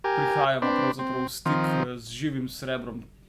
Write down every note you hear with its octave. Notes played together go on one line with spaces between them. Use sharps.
G4 A#4 G#5
C4 D4 B4
C4
D#3 F3 C4